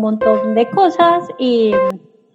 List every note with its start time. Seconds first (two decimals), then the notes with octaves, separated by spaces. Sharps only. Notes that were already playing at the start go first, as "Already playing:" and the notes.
0.21 C5
1.72 C5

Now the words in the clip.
montón de cosas y,